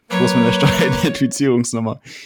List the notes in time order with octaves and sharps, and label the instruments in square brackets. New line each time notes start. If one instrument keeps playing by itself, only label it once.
[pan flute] F#3 [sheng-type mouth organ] A#3 B4 D6 [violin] C#5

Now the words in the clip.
Wo ist meine Steueridentifizierungsnummer?